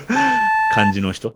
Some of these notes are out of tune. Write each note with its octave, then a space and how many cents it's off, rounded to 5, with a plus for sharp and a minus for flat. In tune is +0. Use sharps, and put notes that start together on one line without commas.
A5 -10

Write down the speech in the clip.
感じの人。